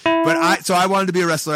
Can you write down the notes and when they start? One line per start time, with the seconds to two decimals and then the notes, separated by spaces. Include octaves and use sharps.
0.06 E4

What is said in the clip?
but I so I wanted to be a wrestler.